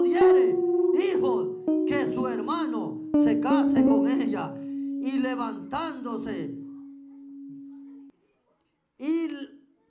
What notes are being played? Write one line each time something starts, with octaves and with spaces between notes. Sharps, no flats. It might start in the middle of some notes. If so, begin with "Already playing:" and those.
Already playing: F4
F#4
D#4
D4
C#4
C4
C#4